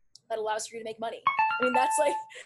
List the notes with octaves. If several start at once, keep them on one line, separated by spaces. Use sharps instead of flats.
C#6
A5
F6
F6
A5